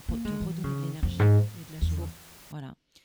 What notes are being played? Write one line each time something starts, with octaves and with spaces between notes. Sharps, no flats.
A#3
G#3
E3
C#3
F2
G#2
E2